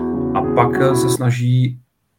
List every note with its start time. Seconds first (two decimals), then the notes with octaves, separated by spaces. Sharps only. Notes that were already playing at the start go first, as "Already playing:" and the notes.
Already playing: E2 F#4
0.13 C#3 F#3
0.44 E2 G#4
0.75 C#3 F#3 F#4
0.91 E4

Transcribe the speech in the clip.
a pak se snaží